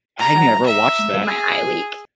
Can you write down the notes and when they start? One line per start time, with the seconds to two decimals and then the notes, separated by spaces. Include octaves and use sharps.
0.19 A#5
0.66 E5
1.23 G#4